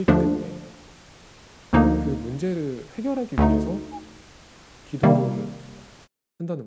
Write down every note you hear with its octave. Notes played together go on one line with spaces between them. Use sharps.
D#2 D3 F3 A3 D4
D2 D3 F3 A#3 D#4
D2 D3 A3 D#4
C3 D#3 G3 A#3